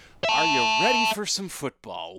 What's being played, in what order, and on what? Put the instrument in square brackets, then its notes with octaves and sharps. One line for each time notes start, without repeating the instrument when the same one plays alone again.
[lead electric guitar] E5 A5